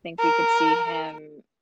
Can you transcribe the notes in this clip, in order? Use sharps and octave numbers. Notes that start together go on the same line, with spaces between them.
A#4